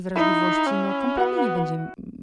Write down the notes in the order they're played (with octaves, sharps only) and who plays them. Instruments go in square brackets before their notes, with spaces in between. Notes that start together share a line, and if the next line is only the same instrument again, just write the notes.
[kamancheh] D#4 [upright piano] E4 E5
[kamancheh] C#4
[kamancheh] B3 [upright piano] F#4 F#5